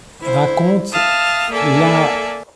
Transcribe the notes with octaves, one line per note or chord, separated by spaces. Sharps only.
E4 C5
E5 F5 A5 D#6 F6
A#3 A4 D5 E5 G#5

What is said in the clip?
raconte la